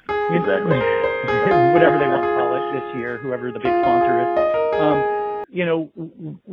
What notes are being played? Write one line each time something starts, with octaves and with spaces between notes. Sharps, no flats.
G#4
G#4
C5
A#4
C5
G#4
F4
G#4
F4
G#4
F4
F4
G#4
D#5
A#4
G#4
G#4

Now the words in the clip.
exactly whatever they want to call it this year whoever the big sponsor is um you know